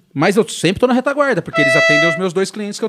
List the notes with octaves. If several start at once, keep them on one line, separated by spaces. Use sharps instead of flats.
E5